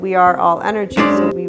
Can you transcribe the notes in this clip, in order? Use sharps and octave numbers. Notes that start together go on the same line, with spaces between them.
F#2 G#3 D4 D5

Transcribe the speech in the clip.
we are all energy. So we